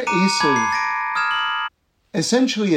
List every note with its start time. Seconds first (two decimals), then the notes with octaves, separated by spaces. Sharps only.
0.07 A#5 D6 F#6 C#7 D#7
0.40 A5 B5 D6 G#6
0.56 C7
0.72 A6 A#6 D7
1.15 D#6 F6 G#6 E7
1.31 F#7